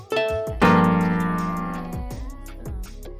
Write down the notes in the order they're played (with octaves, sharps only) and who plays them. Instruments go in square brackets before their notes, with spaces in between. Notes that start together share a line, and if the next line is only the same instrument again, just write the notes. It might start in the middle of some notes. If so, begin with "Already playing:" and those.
[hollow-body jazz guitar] A4 E5
[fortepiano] G2 A#3 [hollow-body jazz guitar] F3 A4 B4